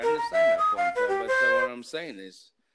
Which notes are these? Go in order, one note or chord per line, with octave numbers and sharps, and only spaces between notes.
A#4
A#5
E5
D#6
F5
B4
G4
C5